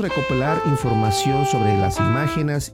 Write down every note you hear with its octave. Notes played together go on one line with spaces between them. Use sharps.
C5
A4
G4
E4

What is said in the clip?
recopilar información sobre las imágenes